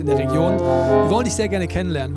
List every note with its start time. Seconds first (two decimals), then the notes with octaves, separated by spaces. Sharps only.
0.06 C3 G#4
0.26 G4
0.33 F3
0.47 D#4
0.59 C3
0.66 C4
0.85 G#3 C4
1.13 C3
1.39 F3